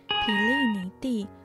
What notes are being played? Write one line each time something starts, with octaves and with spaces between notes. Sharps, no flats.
G#4
A#5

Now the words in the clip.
毗利尼地，